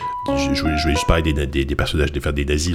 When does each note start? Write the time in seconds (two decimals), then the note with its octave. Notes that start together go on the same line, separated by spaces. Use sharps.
0.01 B5
0.28 C#4
0.65 F5
0.96 B4